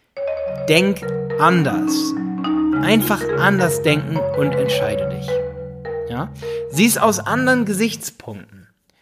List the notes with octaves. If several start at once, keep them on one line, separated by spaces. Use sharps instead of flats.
D#2 C#5
D#5
C#5
C#3 F#3 D#5
C#5
D#2 B4
C#3 F#3 A#4
A#2 A#4
C#4
F#3
D#4
A#2 C#4
F#3
C#4
D#2 D#4
C#3 G#3
D#2 F4
A#4
C#3 G#3 G#4
F#2 A#4
C#3 F3 G#3
F#2 C#5
B4
C#3 F3 G#3
B4
B4
D#2 C#5
C#5
C#3 F#3
D#2 B4
C#3 F#3
D#2 A#4
C#3 G#3
D#2 A#4
C#3 G#3
G#2
D#3 F#3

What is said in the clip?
denk anders. Einfach anders denken und entscheide dich. Ja? Sieh es aus anderen Gesichtspunkten.